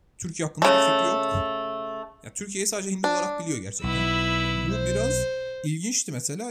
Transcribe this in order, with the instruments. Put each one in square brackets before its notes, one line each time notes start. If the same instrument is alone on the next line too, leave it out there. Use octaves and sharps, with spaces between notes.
[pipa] C#3 A3
[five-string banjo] D4
[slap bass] B1 [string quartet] E4 B4 E6
[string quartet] C5